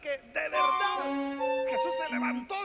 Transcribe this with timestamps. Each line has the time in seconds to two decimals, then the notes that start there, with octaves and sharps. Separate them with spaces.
0.53 F#4 C6 D6
0.97 C#4
1.39 C5 A5
1.70 A#5
2.10 B3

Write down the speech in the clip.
que de verdad Jesús se levantó